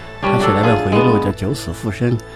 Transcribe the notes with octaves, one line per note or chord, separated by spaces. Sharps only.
G3 C#4 D4
F#3 D4 A4
F4 G#4
G#3 B3